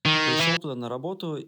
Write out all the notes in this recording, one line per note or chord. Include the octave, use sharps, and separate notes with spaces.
D#3
E3